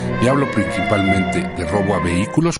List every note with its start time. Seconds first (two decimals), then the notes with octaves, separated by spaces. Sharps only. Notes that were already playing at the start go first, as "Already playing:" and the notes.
Already playing: E2 B2 F#3
0.09 C5
0.40 G#2 E3 C#5
0.70 F5
1.01 E2 B2 F#3
1.62 D#2 D#3 F#3 D5
1.94 C5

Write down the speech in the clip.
Y hablo principalmente de robo a vehículos